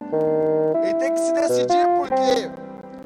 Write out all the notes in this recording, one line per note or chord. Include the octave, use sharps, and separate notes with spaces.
D#3
E4
B2
F4
C4